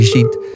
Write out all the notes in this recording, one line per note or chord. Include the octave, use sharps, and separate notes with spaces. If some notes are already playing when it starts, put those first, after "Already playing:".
Already playing: G4
A4